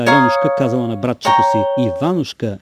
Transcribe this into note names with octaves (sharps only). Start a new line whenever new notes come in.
C#5 F5 A#5 D#6
C#5 G5 A#5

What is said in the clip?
Аленушка казала на братчето си Иванушка,